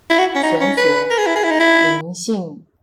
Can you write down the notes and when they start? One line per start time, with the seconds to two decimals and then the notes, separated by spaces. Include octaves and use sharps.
0.10 E4
0.19 F#4
0.35 C#4
0.43 D#4
0.61 C#4
0.78 B4
1.11 A#4
1.18 G#4
1.26 E4
1.36 G#4
1.44 E4
1.51 D#4
1.60 E4